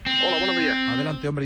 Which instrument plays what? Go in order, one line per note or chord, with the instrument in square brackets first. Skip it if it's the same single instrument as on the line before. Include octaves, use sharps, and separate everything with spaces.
[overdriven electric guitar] C4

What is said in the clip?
Hola, buenos días. Adelante, hombre,